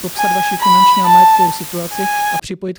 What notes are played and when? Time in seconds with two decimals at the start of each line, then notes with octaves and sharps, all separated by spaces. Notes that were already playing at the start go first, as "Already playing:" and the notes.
0.18 G#5
0.61 B5
1.06 A5
1.94 G#5